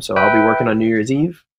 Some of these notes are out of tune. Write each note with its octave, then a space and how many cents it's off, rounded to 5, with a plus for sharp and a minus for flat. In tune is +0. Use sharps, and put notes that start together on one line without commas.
B4 +0 E5 -15 G5 -10